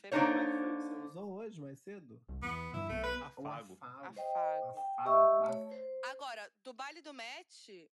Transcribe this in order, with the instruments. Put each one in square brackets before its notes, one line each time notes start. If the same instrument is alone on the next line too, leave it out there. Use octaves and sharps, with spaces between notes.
[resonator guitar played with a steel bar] D3 A#3 D4 D#4 C5 C#5
[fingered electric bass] C2
[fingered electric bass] E2 E3 [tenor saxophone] B3
[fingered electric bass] G2 D3 F3 [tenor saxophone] E4
[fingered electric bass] B1 B3 [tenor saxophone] A3
[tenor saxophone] B4
[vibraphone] C5 D#5 G5
G5
G4 D#5 E5 C#6 E6
A3 C#5
C5